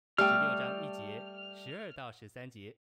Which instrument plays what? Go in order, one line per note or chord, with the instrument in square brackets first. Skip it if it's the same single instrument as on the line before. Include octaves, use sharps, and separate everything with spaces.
[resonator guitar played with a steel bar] G3 A3 G5 [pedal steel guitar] F6